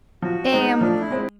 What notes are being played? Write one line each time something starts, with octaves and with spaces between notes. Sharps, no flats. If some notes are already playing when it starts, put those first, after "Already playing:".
F3 F#4
G#3 C4 D#4
F3 D4
E4
G#3 C4